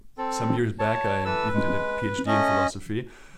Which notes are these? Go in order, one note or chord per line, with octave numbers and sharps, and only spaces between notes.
C4 A4
C#5 A5
E3 A4 B4 E6
G#3
A3 C#4 D#5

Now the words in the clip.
some years back, I even did a PhD in philosophy.